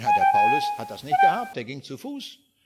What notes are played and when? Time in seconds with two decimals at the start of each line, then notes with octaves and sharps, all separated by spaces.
0.06 G#5
0.20 G5
0.33 G#5
1.12 F#5
1.18 G5